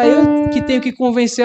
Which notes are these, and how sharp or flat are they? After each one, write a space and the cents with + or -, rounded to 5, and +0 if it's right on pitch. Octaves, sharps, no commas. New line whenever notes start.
D4 +10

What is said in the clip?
ah, eu que tenho que convencer